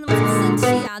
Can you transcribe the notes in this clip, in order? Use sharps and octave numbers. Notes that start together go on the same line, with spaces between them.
A#2 D3 G#3
B3